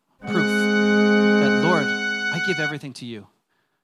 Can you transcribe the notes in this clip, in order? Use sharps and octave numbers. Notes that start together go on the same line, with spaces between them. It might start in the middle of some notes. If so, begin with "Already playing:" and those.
G#3 C4 F#5